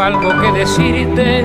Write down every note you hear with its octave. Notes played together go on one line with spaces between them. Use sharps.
B5
D7
F#6
D6
B5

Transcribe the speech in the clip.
algo que decirte